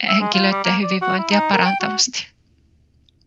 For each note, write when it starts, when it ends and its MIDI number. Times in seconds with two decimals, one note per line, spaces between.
0.08 0.19 76
0.20 0.31 56
0.33 0.48 65
0.51 0.63 55
0.64 0.76 58
0.83 0.94 74
1.01 1.18 66
1.18 1.31 64
1.31 1.50 63
1.52 1.61 70
1.66 1.76 79
1.80 1.97 66